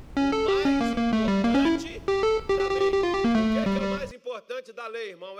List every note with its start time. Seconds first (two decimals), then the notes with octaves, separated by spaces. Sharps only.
0.17 C#4
0.32 A4
0.48 G4
0.65 C#4
0.81 A#3
0.96 A#3
1.13 A3
1.28 G3
1.44 A#3
1.55 C#4
1.65 E4
2.08 G4
2.23 A4
2.49 G4
2.60 G4
2.71 G4
2.81 G4
2.92 G4
3.03 F4
3.14 G4
3.24 A#3
3.35 A3
3.66 G3
3.82 G3